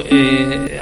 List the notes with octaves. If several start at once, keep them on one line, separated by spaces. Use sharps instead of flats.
C#4